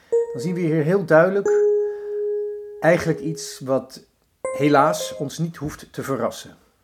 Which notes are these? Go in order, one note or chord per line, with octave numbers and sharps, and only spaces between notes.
A#4
G#4
C5
D#5
C5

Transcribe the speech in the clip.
dan zien we hier heel duidelijk eigenlijk iets wat helaas ons niet hoeft te verrassen.